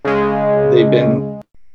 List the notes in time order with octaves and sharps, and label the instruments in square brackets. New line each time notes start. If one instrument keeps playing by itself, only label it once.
[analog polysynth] C#3 G#3